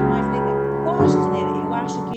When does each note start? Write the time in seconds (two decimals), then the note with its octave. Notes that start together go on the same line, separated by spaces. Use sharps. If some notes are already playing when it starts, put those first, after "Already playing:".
Already playing: C#2 C#3 F#3
0.99 F#2 D3 F#3